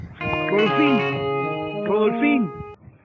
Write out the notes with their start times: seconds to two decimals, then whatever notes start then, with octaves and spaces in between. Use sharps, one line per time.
0.21 D#3 F4
0.59 F#4
0.66 C#3 G#4
0.86 F4
0.99 F#4
1.12 C#3 G#4
1.43 D#3
1.73 G#3
2.04 A#3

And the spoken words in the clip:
Rodolfín. Rodolfín.